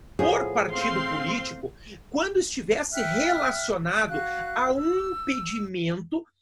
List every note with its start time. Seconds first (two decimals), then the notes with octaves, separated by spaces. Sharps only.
0.19 A2 F3 B3 G#4
0.72 C4 F5 C6
2.93 E5 G5 F6 F#6
4.08 F#4 F5 F#6
4.75 E6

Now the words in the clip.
por partido político quando estivesse relacionado a um impedimento